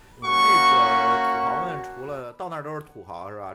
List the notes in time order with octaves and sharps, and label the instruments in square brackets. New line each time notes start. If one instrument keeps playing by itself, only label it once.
[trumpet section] A#3 C#4 F#4 C#6